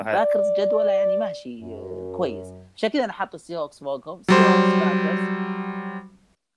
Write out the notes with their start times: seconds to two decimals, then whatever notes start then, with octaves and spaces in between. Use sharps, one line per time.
0.17 D5
1.61 F#2
4.28 F#3 G3 C5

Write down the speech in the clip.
Packers جدولة يعني ماشي آه، كويس. عشان كذا أنا حاط ال Seahawks فوقهم. Seahawks Packers